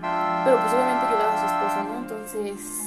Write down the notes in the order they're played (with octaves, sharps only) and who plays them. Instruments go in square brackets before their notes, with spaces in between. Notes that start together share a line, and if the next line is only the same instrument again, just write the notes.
[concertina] D4 F4 E5 G5 C6 E6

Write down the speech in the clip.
Pero pues obviamente ayudaba a su esposo, ¿no? Entonces.